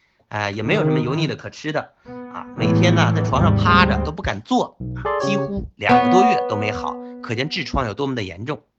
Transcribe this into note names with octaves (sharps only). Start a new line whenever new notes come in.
D#3
B3
A2 E3 F#3 G#3 A3 B3
G#1 D#2 G#2 C3 G3
D2 G3 G#3 C4
B1
G#4 A4 D5 C6
C#3 G4 C#5
B3 C#5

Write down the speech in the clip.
哎，也没有什么油腻的可吃的。啊，每天呢在床上趴着都不敢坐啊，几乎两个多月都没好，可见痔疮有多么的严重。